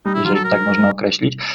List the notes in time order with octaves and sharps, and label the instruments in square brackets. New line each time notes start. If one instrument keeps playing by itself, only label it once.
[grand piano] G3 [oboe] D#4
[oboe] E4
[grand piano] F#3 [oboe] F4
[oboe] A4
A#4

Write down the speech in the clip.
jeżeli to tak można określić,